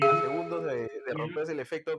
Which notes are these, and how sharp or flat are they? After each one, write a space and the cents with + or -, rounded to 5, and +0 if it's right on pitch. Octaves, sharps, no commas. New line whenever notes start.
G#4 -5 F5 -45